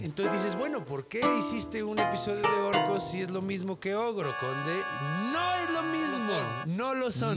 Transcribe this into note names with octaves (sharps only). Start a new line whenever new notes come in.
B3 E4 G#4 C5 E5 G#5
D4 E4
B2 G#3 F4 D#5
A4 A#4 D5 A5
C3 D#3 F4 B4 F5 F#5
C#5 D5 F#5 G#5